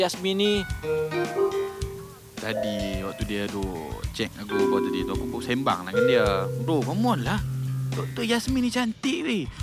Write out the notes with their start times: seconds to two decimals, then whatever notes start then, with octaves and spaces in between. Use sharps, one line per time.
0.45 F#5
0.83 D#3 A#4
1.11 D#4 F4 G5
1.36 G4 A4 G5 C6
2.53 C5 D#5 E5
4.49 B3 C#4 F4 G4
5.93 C3 A#4 B4 F6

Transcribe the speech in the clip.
Yasmin ni. Tadi waktu dia tu check aku apa tadi tu aku baru sembang lah dengan dia. Bro, come on lah. Dr. Yasmin ni cantik weh.